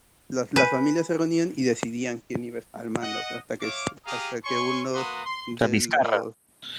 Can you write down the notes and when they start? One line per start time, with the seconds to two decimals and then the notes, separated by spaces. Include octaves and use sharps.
0.56 B4 G#5 G6 D#7
3.03 D#5 F#5
3.61 C#5 E5 F5 D6
4.06 G4 G#4 F5 A#5 D#6
4.45 C#5 G#5 C6 C#6
4.94 A#3 F#4 B4 A#5 C6 D#6
5.25 C6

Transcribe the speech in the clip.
Las, las familias se reunían y decidían quién iba al mando, hasta que hasta que uno de los,